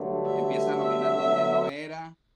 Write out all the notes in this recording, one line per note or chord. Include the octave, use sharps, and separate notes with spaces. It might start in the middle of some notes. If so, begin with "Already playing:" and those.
Already playing: G2 D3 F#3 A3
E5
D2 D3 F#3 B3